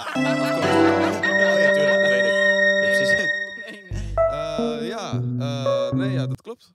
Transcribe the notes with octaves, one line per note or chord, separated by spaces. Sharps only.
D3 C4 E5
G2 F#3 E4
G3 A#6
G1
E5
A#3
B2
C#5
C3